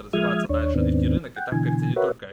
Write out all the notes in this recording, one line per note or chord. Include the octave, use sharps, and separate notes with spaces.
F3 G#3 E5 D#6 F6 G#6
D#2 D4 C#5
D#2 G#2 D#3 B3 C4 D4
F#5 G5
B2 D3 E3 G#5
F#4 A#4 B4 C#5 E5 F#5